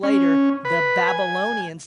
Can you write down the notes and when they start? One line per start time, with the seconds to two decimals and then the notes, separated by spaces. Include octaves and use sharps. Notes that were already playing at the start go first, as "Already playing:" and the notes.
0.03 C#4
0.65 B4
1.08 G#5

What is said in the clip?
later, the Babylonians